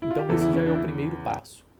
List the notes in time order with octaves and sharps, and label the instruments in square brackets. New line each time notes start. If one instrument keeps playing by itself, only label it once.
[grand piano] E4
F4
G4
[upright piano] E2 C#3 E3 [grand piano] A4
[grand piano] E4
C#4
D4
E4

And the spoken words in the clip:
Então, esse já é o primeiro passo.